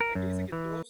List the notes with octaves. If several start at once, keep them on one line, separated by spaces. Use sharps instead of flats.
A#4
F#2
E3